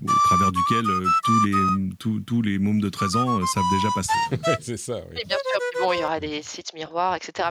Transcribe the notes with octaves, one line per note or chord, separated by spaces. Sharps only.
D6
C#6
D6
D#6
E6
D6
D#6
D6
D#6
C#6
C6
B5
A5
A#5
E5
C#5
C5
B4
B4
C5